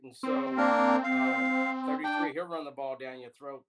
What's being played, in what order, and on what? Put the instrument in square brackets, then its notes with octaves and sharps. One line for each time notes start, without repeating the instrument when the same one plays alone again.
[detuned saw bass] C4
[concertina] A#3 D4 A#4
F5
[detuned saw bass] D4 [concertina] G5